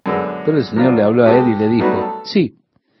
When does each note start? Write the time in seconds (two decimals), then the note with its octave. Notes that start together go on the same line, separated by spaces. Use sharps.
0.06 F#2 D3 G#3 B3 E6
0.76 F3 F#3 A#3 D4 E4 F4
1.26 G#3 F#4 G4 A4 B4 D#6
1.79 F#3 G3 A3 B3 D#4 F#4
2.01 A4